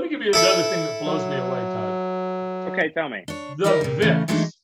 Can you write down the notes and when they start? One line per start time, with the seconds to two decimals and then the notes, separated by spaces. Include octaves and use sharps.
0.33 E4 A4 E5
1.05 F#3
3.28 D4 C#5
3.64 G3 D#4 E4 G4 A#4
3.81 A#2 G3
4.02 C#3 E3 A3 C#4
4.28 E3 F#3 G#3 A3 D4 D#4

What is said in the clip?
me give you another thing that blows me away, Todd. Okay, tell me. The VIX,